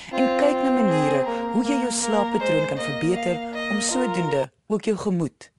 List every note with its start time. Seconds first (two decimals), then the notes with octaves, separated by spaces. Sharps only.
0.12 C4 F4
0.51 F4
0.88 G#4
1.25 A#3 A#4
1.64 A#3 A#4
2.01 A#3 A#4
2.39 G#3 C5
2.78 A#3 D#5
3.16 F5
3.54 D#5
3.91 F4 A#4